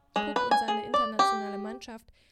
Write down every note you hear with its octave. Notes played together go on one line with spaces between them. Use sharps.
G#3
B4
G#5
G#4
D5
G4